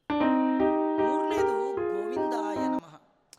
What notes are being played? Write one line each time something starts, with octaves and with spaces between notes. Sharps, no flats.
D4
C4 D#4
D#4 G4
D#4 G4
G#4
G4 A#4
F4 G#4
D#4 G4
C4 D#4